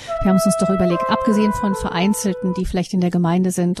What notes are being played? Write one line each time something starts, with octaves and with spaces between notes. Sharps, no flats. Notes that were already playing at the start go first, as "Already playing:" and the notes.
E5
C5
B4
A4
B4